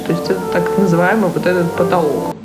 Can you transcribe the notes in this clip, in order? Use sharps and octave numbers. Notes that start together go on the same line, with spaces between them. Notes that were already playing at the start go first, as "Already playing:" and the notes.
Already playing: F2 D3
D5
A#4
D2 D3 A4
E2 D3
G2 D3 A#4
A#4
G4
F2 E3 E4
D4